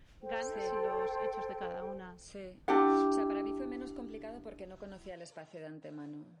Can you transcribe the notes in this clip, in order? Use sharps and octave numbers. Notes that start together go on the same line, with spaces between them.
A4 C5 G5
D4 E4 G4 F#5